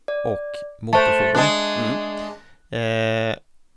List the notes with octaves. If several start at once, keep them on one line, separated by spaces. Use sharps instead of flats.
D5
A3 C5 A5
G#3 D4 F#6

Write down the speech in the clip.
och motorfordon. Mm. Eh,